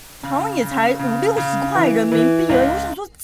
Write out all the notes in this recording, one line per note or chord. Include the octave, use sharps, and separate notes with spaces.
C#3
C#3
C#3
C#3
E3
E3
C#2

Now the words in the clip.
好像也才五六十块人民币而已，我想说